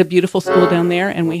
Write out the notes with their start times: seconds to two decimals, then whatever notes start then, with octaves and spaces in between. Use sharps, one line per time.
0.44 F#2 C#3 F#3 A3 C#4
1.18 A2